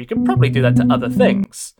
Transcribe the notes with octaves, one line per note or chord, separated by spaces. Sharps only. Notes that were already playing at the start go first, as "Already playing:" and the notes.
B3
B2
B3
B3
B3
G3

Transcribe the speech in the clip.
you can probably do that to other things.